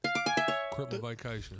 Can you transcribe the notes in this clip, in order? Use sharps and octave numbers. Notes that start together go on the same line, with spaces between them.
F5
D6
G#5
E5
C#5